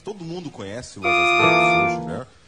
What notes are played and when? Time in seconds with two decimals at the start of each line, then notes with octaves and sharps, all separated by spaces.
1.05 F4 D6 D#6
1.39 E3 A#3 A4